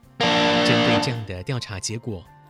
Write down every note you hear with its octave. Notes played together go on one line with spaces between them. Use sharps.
A#3 D4